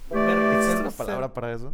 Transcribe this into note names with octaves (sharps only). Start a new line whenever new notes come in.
E3 A3 G4 D5